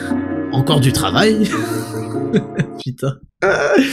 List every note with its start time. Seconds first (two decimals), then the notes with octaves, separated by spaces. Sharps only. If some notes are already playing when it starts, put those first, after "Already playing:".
Already playing: F#2 D#3 F4
0.10 F#2
0.31 D#3
0.51 D#3
0.71 F#2
0.93 D#3
1.12 F#2
1.33 D#3
1.52 A2 D#4
1.62 F4
1.71 A2 D#4
1.94 A2
2.14 C#3 F4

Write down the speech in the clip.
encore du travail. Putain.